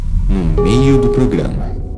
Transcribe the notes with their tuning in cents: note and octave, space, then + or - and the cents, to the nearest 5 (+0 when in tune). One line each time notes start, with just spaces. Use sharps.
G#4 -15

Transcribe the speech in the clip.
no meio do programa.